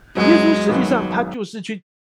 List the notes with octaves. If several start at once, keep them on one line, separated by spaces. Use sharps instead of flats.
F#1 F#2 F#3 G#3 B3 F#4
G#1 F#2 D#3 F#3 G#3 B3